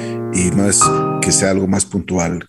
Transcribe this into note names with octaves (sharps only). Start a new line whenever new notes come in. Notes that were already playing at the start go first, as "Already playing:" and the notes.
Already playing: A#2 G#3
C3 D#3 G3 D#6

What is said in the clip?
y más que sea algo más puntual.